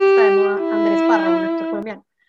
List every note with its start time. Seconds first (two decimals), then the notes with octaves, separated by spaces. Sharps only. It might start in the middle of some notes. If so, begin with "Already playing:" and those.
Already playing: G4
0.61 E4